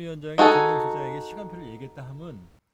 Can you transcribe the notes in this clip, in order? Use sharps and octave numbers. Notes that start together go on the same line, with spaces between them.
D#4 F#4 G#4 A4